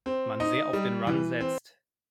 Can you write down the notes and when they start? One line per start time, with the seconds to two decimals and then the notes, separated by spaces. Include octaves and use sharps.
0.06 C4
0.40 D#4
0.73 G3
1.07 E3
1.41 C4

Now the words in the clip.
man sehr auf den Run setzt,